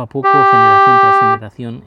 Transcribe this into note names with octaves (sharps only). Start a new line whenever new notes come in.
G4